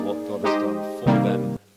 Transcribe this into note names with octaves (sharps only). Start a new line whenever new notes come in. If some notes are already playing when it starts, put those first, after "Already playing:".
Already playing: A#3 D#4 G#4 D5
G#3 D#4 G4 C5 D#5
C3 D#3 G3 A#3